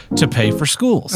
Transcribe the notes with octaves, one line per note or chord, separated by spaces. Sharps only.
G2 D3 F3 A#3
E3 G#3 C4